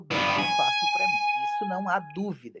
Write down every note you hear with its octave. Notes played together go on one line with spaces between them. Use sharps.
G2 B3
G#5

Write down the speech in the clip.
bem mais fácil para mim. Isso não há dúvida